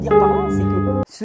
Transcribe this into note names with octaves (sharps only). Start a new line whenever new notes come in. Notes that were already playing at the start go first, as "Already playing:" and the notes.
Already playing: D2
G3 G#4
G2
C4